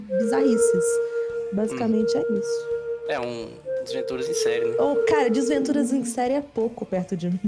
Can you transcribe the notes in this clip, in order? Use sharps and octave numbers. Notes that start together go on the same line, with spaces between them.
C5
A#4
A4
A#4
A#4
C5
A#4
A#4
A4
A#4
A#4
A4
A#4
A4
C4
A#3
A#3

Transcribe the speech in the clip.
bizarrices. Basicamente é isso. É um Desventuras em série, né? Oh, cara, desventuras em série é pouco perto de mim.